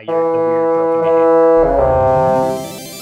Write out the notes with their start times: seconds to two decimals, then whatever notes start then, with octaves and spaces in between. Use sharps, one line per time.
0.08 E3
1.02 E3
1.64 C#3
1.79 C3